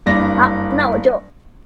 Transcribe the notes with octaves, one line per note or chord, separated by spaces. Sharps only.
F#1 G2 D5 A#6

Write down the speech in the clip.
好，那我就